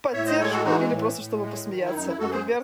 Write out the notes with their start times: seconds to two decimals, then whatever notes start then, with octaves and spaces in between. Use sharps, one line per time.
0.13 A2 C#5 E5
0.26 C5 D#5
0.39 G#3 A4 C#5
0.51 F#4 A4
0.64 E3 D#4 F#4
0.91 A2
1.16 A2
1.41 G#3
1.67 D#3
1.85 E4
1.93 F#2 D#4
2.06 E4
2.18 F#2 F#4 A4
2.31 G#4 C5